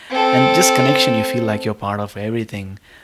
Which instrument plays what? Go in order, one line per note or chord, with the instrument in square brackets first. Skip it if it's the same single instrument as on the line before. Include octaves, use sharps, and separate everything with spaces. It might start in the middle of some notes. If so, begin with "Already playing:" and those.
[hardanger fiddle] C4 A4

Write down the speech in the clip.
and just connection. You feel like you're part of everything